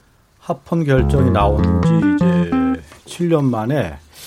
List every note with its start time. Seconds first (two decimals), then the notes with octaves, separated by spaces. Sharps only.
0.98 C#2
1.18 F#2
1.40 C#2
1.59 F2
1.84 E3
2.02 D4
2.21 F3
2.52 C4